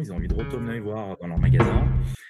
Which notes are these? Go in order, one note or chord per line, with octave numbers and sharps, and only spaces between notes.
D#3
D#3
C#3
C#3
C3
F#2
A#2
G#2
A#2
C#3
C#3